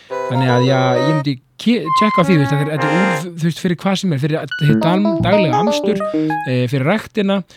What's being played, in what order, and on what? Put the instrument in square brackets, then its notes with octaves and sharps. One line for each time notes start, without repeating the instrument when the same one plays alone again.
[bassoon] C3 [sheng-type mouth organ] B4
[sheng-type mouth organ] F5 [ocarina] A#5
[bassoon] F#2 [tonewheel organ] B4 [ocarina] B5
[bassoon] F#3 [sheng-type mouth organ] B3 [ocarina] C#5
[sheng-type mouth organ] D#4 D#5
[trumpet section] C6
C#4
C4 D4 F4 G#4 A#4 C5
[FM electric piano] F#6
A2
D#4
E4
A#1
D#4
G#4
D4
G3
D#5
D#3
G#5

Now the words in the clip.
Þannig að já, ég myndi tjekka á því, þetta er, þetta er úr veist, fyrir hvað sem er, fyrir dag, daglega amstur, e, fyrir rektina